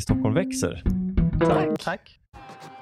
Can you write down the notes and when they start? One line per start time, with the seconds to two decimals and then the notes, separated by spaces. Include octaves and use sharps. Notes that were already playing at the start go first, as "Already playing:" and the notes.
0.09 C4
0.86 F#3
1.17 E3
1.33 D#3
1.41 E3
1.49 D#3